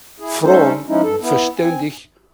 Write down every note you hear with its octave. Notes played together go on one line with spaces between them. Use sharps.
E4 G#4
G3 A3 C#4 D#4 A4 C5
F3 G#3 C#4 D#4 E4
G2 A4
B3 E4
C4 G#5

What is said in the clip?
fromm, verständig